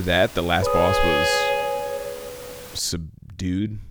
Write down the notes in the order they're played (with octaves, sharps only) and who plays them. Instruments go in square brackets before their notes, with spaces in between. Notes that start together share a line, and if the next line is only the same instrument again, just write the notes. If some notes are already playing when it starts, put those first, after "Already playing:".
[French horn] G#4 [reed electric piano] B4 D#6 [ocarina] C#5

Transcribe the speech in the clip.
that the last boss was subdued